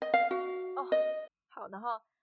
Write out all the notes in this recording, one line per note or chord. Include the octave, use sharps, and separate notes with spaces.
D#5
F5
F#4
D#5